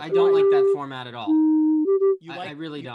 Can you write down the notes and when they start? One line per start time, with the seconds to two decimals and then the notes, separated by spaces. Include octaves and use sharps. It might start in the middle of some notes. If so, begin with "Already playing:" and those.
0.11 G4
1.27 D#4
1.86 G4
2.00 G4